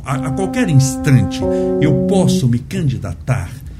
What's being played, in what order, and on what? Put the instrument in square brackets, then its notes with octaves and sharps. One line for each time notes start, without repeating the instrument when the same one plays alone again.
[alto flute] C4
[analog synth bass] F#3